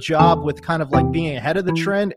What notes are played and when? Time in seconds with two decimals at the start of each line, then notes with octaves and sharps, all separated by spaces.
0.19 E2 D3 A4
0.93 E2 C3 E3 G4
1.69 E3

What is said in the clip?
job with kind of like being ahead of the trend,